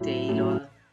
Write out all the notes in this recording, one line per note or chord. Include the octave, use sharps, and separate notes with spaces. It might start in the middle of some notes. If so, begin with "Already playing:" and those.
Already playing: A2 F#3 A3
A2 F#3 A3